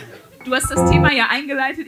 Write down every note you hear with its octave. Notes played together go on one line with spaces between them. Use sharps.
C#7
E6
F2
D#3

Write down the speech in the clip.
du hast das Thema ja eingeleitet.